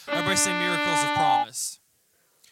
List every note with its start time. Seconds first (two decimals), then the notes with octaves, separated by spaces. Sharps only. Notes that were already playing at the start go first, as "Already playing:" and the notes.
0.08 D4
0.91 A5
1.16 G5 A5
1.30 G#5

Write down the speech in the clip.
Everybody say Miracles of Promise.